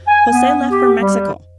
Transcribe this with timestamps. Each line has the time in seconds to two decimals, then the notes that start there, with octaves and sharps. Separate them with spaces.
0.08 G#5
0.32 B3
0.71 G4
1.00 G3